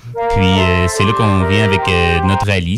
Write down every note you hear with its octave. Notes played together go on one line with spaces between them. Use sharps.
A#4 D5 F5 A#5
A4 C5 E5
G4 D5 A5 C6
G4 A#4 E5 A#5
G4 C5 G5
C5 G5 A#5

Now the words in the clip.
Puis euh, c'est là qu'on vient avec euh, notre rallye.